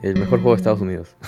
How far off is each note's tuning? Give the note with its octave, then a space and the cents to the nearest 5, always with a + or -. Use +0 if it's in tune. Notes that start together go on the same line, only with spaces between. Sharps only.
F#3 -10